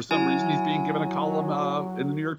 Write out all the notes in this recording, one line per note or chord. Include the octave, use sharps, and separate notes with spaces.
F#3 E4 G#5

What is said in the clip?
some reason, he's being given a column uh, in the New York